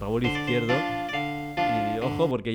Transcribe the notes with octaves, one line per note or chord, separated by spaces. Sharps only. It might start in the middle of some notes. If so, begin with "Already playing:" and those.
D3 C5
D5
C5
F3 D4 F4 D5
D5
D3 F5
F3 D4 F4
D3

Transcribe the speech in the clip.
Raúl Izquierdo. Y ojo, porque